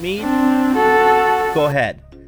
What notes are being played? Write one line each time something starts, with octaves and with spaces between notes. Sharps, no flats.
C4 D4
F#4 A4